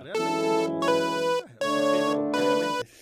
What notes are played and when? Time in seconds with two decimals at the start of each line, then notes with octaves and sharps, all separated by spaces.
0.15 F#2 E3 G#3 C#4 E4 A4
0.82 C#5
0.88 B4
1.61 D3 A3 D4 C#5
2.34 B4